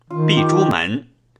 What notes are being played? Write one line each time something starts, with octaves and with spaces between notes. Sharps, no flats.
D#3 F4
F4
G4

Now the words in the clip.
闭朱门，